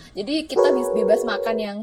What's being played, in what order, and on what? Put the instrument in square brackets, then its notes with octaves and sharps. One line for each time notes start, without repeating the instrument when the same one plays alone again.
[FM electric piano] F#4 G#4 A#4 B4 C#5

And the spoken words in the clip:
Jadi kita bebas makan yang